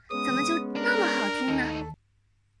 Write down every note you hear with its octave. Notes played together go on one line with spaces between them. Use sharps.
G#3 B3 C#4 D#6
D4 A#4
D#2 A2 D#4 A4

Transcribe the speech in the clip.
怎么就那么好听呢？